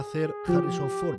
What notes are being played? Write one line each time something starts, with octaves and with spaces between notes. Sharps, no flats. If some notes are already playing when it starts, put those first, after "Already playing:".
Already playing: G#4
F3 G4